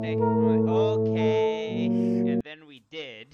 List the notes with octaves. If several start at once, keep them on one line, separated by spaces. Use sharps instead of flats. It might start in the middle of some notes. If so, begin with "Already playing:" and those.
Already playing: A2 A3
A#4
A4
A4
A#2 F#3 A#3